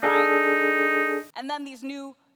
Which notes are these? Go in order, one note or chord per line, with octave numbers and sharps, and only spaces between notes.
D4 D#4 G#4 A4